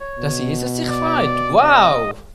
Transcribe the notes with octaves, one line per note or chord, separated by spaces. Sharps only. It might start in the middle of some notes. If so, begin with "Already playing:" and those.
Already playing: C#5
B2
D5
C3 D#5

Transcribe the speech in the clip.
dass Jesus sich freut. Wow,